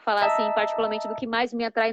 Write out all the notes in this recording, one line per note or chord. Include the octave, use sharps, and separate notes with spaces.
D#5 E5 A5 A#5 E6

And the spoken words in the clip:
falar assim, particularmente do que mais me atrai